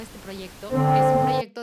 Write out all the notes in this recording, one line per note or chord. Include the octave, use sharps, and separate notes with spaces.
D3 C4